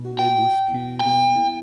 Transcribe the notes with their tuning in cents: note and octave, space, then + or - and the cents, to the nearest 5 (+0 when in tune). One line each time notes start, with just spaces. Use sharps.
G5 -15
G5 +35